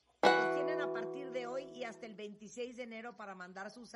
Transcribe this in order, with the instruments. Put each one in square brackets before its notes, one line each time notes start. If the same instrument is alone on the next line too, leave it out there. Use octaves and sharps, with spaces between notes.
[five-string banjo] E3 F#4 F#5